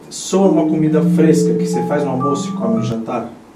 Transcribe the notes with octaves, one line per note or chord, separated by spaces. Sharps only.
D#4
F#3
F3
A4
F#3
G#5
D6
G3
E5
B2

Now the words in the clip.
Soa uma comida fresca que você faz no almoço e come no jantar?